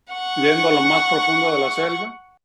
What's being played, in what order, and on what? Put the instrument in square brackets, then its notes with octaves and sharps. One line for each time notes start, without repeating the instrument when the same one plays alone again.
[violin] F#5 C#6